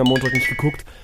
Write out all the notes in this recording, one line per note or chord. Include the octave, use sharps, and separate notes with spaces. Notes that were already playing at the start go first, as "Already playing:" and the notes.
F#7
G#6
A#6
C#7
B6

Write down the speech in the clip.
am Montag nicht geguckt,